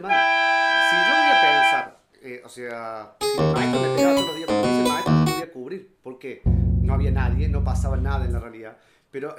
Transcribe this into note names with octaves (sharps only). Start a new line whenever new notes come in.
E4 G5
G#4
D#2
B2
C3
C#4
B5
G#2
B2
B4
D#2
F#4
B1 F2 A2